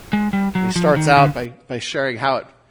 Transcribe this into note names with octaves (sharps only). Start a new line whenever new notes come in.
G#3
G3
F#3
F3
D#3
D3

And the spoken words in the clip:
And he starts out by, by sharing how it,